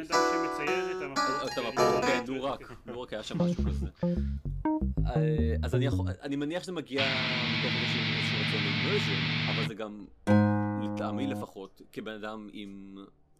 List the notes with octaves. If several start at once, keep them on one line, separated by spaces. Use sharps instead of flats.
D4 E4 F#4 B4
F#3
C#4 D4 G#5
G#5 A#5
C#2 B2 A4 D5 G#5 A#5
B3 C#4
F3
C#2
F3
C#2
F#1
D#4
C2
G#1
D#3
D#2
B2
F#2
D#2 A2
G#2 G#5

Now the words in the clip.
אדם שמצייר את המפות. את המפות, ולמצוא כן, עט נו רק, נו רק היה שם משהו כזה. אה, אז אני, יכול, אני מניח שזה מגיע מתוך איזשהו, איזשהו רצון לאימרז'ן, אבל זה גם, לטעמי לפחות, כבן אדם עם